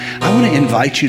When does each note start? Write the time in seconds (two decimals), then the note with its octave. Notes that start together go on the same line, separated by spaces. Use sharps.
0.21 B2 F3 G4 A#4 D#5